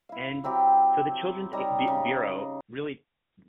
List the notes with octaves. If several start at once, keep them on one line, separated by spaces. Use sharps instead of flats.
E4 F5
F#3 C4 E4 G4
G3 D#4 C#5 A#5
C#3